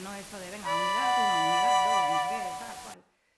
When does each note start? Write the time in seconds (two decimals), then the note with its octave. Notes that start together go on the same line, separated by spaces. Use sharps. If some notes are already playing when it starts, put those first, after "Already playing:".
0.65 D5 B5
1.01 F#5